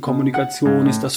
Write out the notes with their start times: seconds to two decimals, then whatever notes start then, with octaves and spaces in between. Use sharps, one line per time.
0.07 B2
0.34 F#5
0.65 G#2
0.85 A2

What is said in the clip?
Kommunikation, ist das